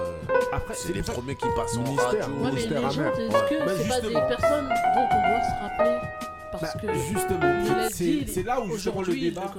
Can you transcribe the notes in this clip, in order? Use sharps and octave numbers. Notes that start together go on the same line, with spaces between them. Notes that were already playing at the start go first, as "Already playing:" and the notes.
Already playing: C5
C5
B4
A#4
B4
C5
C#5
D5
D#5
E5
F5
F#5
G5
F#5
F5
D#5
A4
F#4
F4
F#4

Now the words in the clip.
euh, Après, c'est les premiers qui passent en radio. Est-ce que Bah, c'est pas des personnes dont on doit se rappeler parce bah, que justement, c'est là où je rends le débat.